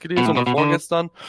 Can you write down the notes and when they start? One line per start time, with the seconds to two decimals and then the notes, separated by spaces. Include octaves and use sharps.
0.18 B2
0.25 A2
0.36 B2
0.47 B2
0.58 D3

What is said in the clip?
gelesen oder vorgestern,